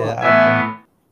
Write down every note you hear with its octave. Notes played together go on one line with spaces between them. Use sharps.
A2 E3 B3 E5 G#5